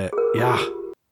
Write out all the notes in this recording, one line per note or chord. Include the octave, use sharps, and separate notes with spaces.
G#4
A#4
F4
G4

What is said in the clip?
ja